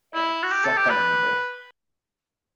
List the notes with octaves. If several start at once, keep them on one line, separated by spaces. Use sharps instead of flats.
E4
F#4
G4
A4
G4
B4